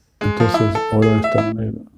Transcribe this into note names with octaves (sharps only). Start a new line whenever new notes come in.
G#3
F3
E4
A4
G#4
E5
E4